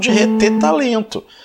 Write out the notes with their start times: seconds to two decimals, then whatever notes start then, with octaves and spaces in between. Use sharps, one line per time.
0.09 A3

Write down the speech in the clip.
de reter talento,